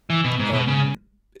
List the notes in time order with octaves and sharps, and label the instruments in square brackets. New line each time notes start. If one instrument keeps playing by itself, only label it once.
[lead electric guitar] E3
B2
G#2
B2
C#3